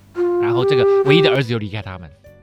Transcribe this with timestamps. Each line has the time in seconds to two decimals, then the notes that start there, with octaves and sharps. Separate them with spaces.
0.16 F4
0.61 G4
1.05 G4